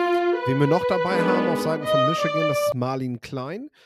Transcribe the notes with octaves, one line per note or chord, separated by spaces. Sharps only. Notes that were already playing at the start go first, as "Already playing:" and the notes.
Already playing: F4
B4
D#3 G#3 B3 D4
D#5
D5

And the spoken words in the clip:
Wen wir noch dabei haben auf Seiten von Michigan, das ist Marlin Klein.